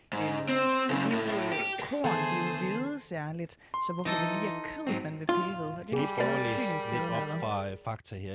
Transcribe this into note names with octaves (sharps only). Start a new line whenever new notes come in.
G#2
C4
F#2 C#3
A2
G4
D3 E3 A3 B3 G#4 C5 A5
C6
E3 D#4 A4 D#5
G#2 F#3 C4
F4
G3 G#4
A#4 D5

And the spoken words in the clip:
øh, det er jo øh, korn, det er jo hvide særligt, så hvorfor det lige er kødet, man vil pille ved? Ja, jeg kan lige prøve at læse lidt op fra øh, fakta her.